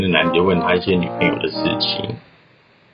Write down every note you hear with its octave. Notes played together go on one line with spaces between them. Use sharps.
C3 G3 C4
A#3
A#2 F3
D4
A#2 G3 D#4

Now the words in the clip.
那男就问他一些女朋友的事情，